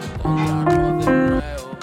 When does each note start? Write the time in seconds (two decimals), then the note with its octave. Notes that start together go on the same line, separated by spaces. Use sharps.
0.25 D#3
0.66 F4
1.07 C4